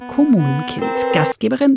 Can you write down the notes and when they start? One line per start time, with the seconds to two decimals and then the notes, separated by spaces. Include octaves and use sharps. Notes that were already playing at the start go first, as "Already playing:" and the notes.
Already playing: B3
0.37 B3
0.81 C4 A#4
0.95 B4
1.11 A#4